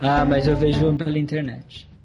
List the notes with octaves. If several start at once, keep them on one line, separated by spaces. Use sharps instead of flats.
F#1 B1 C#3 C4
G#1 C4 D4
C2 G2 D3 A3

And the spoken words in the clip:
Ah, mas eu vejo pela internet.